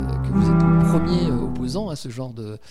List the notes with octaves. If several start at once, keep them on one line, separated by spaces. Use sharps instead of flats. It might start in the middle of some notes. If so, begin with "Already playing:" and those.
Already playing: C2 C3
F#1 F#2 E3 G3
F#1 E2 B2